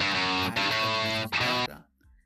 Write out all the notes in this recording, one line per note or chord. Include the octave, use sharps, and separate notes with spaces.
G2
F#2
G2
A2
B2